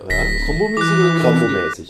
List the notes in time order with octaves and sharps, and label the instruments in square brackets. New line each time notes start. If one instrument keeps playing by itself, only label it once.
[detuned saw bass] D1 [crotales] A#6 B6
[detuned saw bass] E3 [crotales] D6 F#6